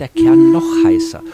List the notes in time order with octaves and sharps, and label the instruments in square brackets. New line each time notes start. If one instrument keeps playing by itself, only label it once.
[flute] E4